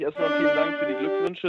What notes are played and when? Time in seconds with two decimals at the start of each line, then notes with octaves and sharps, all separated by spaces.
0.18 D4
0.87 G4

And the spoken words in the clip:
Erstmal vielen Dank für die Glückwünsche.